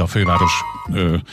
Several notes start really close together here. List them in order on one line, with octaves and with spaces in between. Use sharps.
C7 C#6 D#6 A#5 B5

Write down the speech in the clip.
a főváros, ö,